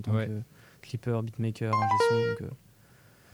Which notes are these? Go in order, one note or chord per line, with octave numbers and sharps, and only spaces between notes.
C6
G5
B5
A#4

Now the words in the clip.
tant Ouais. que clipper, beatmaker, ingé son. Donc, euh,